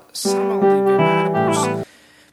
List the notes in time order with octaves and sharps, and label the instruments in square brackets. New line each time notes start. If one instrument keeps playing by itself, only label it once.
[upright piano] G3 [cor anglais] B3
[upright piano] G3 [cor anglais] G4
[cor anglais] G4
[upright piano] E3 [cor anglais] E4
[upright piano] A2 [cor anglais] G4
[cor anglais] E4
D4
B3